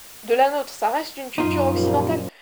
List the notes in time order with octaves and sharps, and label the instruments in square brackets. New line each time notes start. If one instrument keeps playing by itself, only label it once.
[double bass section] F#2 [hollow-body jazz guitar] D#4 F4
[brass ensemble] A#2 F3 G3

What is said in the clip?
de la nôtre. Ça reste une culture occidentale.